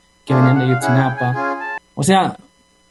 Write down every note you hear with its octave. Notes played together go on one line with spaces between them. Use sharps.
A3 D4 F4 G#4
F5
F#5
F5
C#4 E4 G#4 F#5
G5
G#5
C#4 F4 G#4 G#5
A5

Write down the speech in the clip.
que venían de Ayotzinapa. O sea,